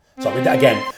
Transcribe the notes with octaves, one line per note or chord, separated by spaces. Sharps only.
C4
C6